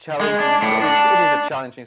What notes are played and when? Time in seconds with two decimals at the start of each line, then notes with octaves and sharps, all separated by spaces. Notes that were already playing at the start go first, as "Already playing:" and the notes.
0.21 G#3
0.40 D4
0.62 A2
0.82 D4